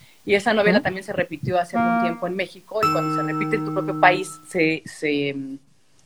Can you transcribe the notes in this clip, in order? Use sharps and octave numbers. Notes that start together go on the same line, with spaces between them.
A#3
D#3 E6